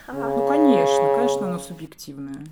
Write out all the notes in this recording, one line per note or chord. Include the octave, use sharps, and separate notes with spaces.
C#3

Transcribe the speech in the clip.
А ну, конечно, конечно, оно субъективное.